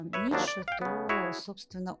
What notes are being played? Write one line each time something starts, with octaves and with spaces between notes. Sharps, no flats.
B4 C#5 E5
D#2 F3 F#3 D4
D5
F5 G5
C#3 B3
E4 F#4 G#4 C#5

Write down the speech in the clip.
э, Ницше, то, собственно,